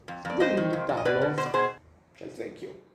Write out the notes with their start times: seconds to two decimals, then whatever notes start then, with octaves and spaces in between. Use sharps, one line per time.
0.08 F2
0.25 F2 D5
0.40 F2 C5 D#5
0.57 D#3
0.73 F2
0.89 F2
0.97 D#5
1.05 B2 B4 D5
1.21 B2
1.38 B2 C5
1.46 D5
1.54 B2 G#4 C5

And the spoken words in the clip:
invece di buttarlo, c'è il secchio.